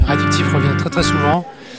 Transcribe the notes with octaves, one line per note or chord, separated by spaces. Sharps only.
G2 D3 F3 D4
C#4
C#4
G2 D3 F3 D4